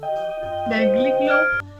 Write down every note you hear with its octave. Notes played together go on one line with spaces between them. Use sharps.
D#5 G5
C5
F6 G#6 D7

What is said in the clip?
del Glee Glue